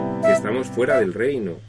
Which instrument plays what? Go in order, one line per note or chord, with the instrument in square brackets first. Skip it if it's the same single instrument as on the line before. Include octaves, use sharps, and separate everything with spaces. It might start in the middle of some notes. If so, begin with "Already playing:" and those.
Already playing: [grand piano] C3 G3 B3 E4
[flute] E5
E5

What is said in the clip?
que estamos fuera del reino.